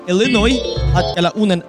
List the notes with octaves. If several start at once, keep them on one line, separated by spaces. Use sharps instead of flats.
E3 F#3 A3 C#4 G4
B1
A#4 B4 C#5 D5 A5
F4 A#4 C5
B1 A2 C#3
G#4 C5 E5 F#5 G#5 A5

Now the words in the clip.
Illinois at kalaunan